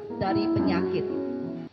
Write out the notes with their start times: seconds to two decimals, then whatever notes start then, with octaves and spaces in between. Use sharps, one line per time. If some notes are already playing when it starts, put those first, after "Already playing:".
Already playing: G#4
0.10 A#3
0.27 E4
0.42 E4
0.59 F#2
0.77 F#4
0.92 G#3
1.10 C#4
1.26 B2
1.43 E3